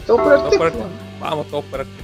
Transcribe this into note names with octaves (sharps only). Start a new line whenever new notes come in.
D#4 F#4 G4 E5 F#5 E6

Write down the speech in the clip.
Todos por Artes. Por Artes. Vamos, todos por Artes.